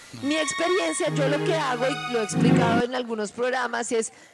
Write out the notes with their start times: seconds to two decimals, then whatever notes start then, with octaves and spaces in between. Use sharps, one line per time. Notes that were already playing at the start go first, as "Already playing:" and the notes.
0.17 C#6 A#6
1.05 D#3 G#4
1.68 F#5 D#6
2.29 G#2 D#3 F3 A#3 C4 F#4